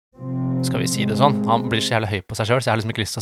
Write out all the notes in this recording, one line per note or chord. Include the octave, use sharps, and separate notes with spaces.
C3 F3 C4
C3 G#3 C4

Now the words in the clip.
Skal vi si det sånn? Han blir så jævlig høy på seg sjøl, så jeg har liksom ikke lyst til